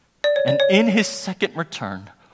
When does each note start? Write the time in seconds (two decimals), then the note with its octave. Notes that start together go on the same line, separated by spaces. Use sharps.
0.24 D5
0.36 C#5
0.48 D5
0.60 C#5